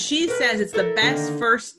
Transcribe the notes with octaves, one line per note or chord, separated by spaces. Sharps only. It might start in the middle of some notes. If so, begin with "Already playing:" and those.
A#4 B4
E4 A4 A#4
D3 D#3 A#3 D#4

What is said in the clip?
she says it's the best first